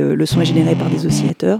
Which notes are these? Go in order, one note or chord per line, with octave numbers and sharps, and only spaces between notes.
C3 F3 C4
D3 G#3 D4